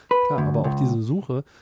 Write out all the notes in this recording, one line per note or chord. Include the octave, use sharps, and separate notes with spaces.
B4
D2
C#2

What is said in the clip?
Klar, aber auch diese Suche